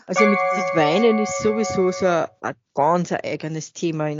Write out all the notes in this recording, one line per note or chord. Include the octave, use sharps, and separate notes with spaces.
C#5 F#5 D6 C7 C#7